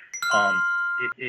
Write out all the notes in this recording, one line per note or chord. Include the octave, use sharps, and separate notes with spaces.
C7
F6
C6